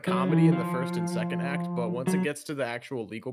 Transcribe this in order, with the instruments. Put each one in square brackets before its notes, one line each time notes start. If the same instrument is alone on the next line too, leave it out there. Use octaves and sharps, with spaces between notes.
[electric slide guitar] F#3
E3
F3
F#3